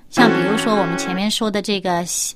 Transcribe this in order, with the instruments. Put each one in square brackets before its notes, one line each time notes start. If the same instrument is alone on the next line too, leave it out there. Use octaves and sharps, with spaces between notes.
[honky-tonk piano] E3 C4 F#4 A4 [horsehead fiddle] C#4
[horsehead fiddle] C#4